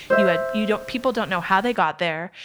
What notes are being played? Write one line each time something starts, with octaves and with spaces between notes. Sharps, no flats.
C5 E5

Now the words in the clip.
you had you don't people don't know how they got there.